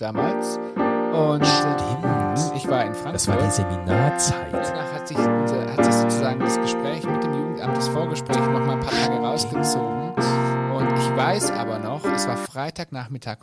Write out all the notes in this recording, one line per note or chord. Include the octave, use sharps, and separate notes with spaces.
F3 A#3 D4 G4
F3 A#3 D4 G4
D3 F3 D4 G4
D3 F3 D4 G4
F3 D4 F4
F3 D4 F4
F3 C4 F4
F3 C4 F4
A#2 G3 A#3 D4 F4
A#2 G3 A#3 D4 F4
F3 A#3 G4
F3 A#3 G4
C3 A#3 G4
C3 A#3 G4
D3 A#3 F4
D3 A#3 F4
C3 F3 A#3
C3 F3 A#3
G3 D4 F4
G3 D4 F4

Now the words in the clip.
damals. Und Stimmt. Mhm, ich war in Frankfurt. Das war die Seminarzeit. Demnach hat sich unser, hat sich sozusagen das Gespräch mit dem Jugendamt, das Vorgespräch noch mal ein paar Tage rausgezogen. Und ich weiß aber noch, es war Freitagnachmittag